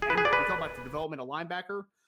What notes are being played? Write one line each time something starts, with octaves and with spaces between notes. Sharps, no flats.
G#4
B4
G#4
D5
B4